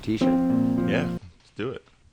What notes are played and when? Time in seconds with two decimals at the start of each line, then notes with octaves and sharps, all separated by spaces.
0.21 F3 C4
0.50 A#2
0.78 F3